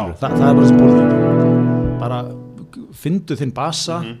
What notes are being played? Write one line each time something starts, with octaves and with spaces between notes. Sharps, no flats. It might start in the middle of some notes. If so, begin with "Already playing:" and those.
B1 B2 D3 E3 B3